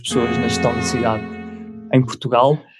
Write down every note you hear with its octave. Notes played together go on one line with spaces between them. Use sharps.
F2 A3 A#3 F#4 G#4